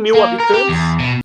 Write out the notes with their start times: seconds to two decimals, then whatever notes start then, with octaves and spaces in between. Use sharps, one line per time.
0.14 A#3
0.40 A#4
0.54 G4
0.69 E2
1.00 B2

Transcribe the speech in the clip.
mil habitantes,